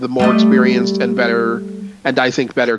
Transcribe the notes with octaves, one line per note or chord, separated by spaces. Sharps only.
G3 A3 D#5